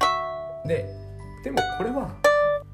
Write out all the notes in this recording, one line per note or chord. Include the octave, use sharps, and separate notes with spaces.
F#4 E5
F#5
D5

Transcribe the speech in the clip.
ででもこれは